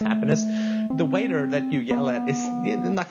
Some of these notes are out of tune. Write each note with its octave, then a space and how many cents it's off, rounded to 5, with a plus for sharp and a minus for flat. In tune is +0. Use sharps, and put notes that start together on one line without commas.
A3 -20
C4 +5
B3 -30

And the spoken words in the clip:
happiness, the waiter that you yell at is not